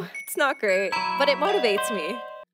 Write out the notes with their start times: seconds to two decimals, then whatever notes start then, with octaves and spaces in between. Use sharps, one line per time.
0.15 C#7
0.68 G#6
0.92 F#3 E4 A#5 B5
1.45 D5 D#5 F#5
1.78 C5